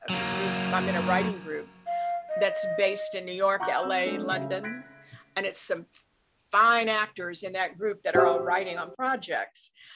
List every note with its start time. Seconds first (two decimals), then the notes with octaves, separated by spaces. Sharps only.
0.10 F#3 A#3
1.86 F5
2.29 D#5
3.60 F#5 A#5 C#6 D6 F#6 G6
3.83 C4 E6
4.03 G#3 A3 C4 D4
4.31 C#3 E5
4.63 F#6 G#6 A#6 B6 D7
8.15 F#4 G4 C5 E5 E6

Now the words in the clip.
group i'm in a writing group that's based in New York, LA, London. And it's some fine actors in that group that are all writing on projects,